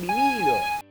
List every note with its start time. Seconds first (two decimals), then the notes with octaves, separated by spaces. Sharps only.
0.09 G#5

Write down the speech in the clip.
vivido.